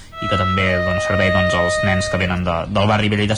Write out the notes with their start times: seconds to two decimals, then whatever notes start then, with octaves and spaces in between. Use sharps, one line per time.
0.14 E5
0.63 D#5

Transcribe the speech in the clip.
i que també dona servei doncs, als nens que venen de, del barri vell de